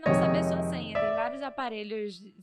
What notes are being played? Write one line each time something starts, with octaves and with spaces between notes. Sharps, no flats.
F2 C3 D#3 G#3 C#5 D#5
D5 E5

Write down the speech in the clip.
não saber sua senha. Tem vários aparelhos de